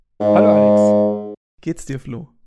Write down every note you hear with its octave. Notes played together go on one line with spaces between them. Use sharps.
G#2